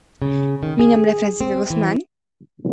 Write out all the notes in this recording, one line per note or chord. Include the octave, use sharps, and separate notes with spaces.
C#3
D#3
G#4
C4
E3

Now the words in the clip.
Mi nombre es Francisca Guzmán